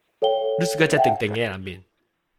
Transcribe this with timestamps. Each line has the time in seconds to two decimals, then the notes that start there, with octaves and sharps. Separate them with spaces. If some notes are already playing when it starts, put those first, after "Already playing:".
0.22 A4 C#5 F5 G5 G7
0.96 E5 F#5 G5 A5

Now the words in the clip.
你是个只定定嘅南面。